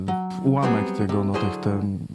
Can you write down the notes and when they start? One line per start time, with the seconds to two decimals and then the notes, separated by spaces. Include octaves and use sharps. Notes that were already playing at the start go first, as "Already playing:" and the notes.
0.08 F#3
0.63 F#3 G3 B3 C4 F#4 G#4
1.09 C3
1.34 D3 F#3 E4 G#4 C5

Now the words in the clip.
ułamek tego, no, tych, ten